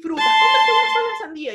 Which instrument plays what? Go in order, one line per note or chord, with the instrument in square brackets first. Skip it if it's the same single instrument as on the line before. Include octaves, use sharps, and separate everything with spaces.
[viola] A5 C6